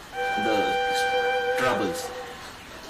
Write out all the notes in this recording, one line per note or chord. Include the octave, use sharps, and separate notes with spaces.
B4 G5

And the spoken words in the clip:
the troubles.